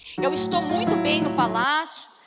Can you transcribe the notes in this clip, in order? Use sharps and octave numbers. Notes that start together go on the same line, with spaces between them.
F#3 F#4
A2
F#3 F#4
A2 F4
F#3 E4
A2
F#3
F#3